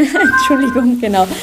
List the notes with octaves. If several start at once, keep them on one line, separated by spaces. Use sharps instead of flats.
F#6
G6
C6